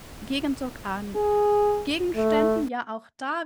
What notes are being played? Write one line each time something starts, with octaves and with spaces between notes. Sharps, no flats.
G#4
A3